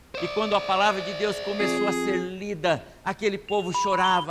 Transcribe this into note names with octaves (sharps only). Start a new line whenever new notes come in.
C5 D5
F2 G#4
F7
B5
G7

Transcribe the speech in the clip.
E quando a palavra de Deus começou a ser lida, aquele povo chorava,